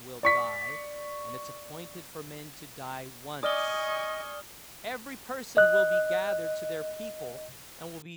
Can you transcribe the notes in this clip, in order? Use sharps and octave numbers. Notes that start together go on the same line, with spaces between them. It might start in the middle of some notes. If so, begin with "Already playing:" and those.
D5 C#6 B6
D5 D#5 G#5 C#6 D#6 F6 G7
D#5 F#6